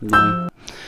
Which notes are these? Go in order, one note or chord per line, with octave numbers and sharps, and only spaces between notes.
F3 E6 G6